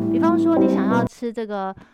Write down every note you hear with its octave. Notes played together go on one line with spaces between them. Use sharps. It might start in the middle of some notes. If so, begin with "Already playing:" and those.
Already playing: A2 E3 G3
A2
G3 C4
B2 B3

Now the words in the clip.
比方说你想要吃这个